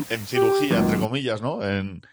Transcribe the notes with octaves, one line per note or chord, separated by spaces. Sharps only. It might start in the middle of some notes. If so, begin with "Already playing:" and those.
G4
C#2 F#2 A#2 D#3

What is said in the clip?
en, cirugía, entre comillas, ¿no?